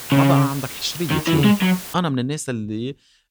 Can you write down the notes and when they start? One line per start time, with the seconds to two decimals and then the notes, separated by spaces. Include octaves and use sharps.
0.12 C#3
1.11 D#3
1.27 E3
1.44 G#3
1.62 F#3